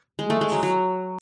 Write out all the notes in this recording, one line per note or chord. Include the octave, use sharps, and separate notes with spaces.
G#3
A3
G#3
F#3
F#3